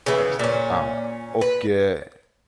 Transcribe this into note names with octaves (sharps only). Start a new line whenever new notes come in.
C#3 E3 B3
A#2 C#4
B4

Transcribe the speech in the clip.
Kan nog stämma. Ja, och eh,